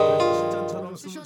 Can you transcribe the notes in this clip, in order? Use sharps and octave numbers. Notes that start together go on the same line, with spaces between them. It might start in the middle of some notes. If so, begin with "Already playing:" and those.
Already playing: G2 D#3 G#3
F4